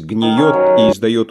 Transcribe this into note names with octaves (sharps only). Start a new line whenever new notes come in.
D#3
C#4
F#3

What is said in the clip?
гниет и издает